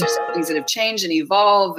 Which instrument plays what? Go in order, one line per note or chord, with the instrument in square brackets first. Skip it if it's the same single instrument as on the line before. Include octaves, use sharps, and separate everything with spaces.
[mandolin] F4 G#4 D#5 G#5 [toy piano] A#4
[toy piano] B4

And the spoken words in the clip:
there's some things that have changed and evolve.